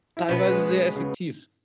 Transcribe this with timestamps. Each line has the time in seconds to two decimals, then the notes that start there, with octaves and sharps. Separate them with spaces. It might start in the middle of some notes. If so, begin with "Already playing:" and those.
0.17 E4
0.29 B2 B3 C#4 F#4 B4
0.51 G#3
0.96 C#3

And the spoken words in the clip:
teilweise sehr effektiv.